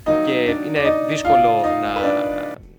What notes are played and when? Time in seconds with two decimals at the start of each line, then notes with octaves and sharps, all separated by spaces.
0.06 D#3 F#3 A#3 D#4 D#5
0.46 D4 D5
0.76 D5
0.85 D#4 D#5
1.25 F4 F5
1.63 D#4 D#5
1.96 B4
2.03 D4 D5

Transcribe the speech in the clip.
και είναι δύσκολο να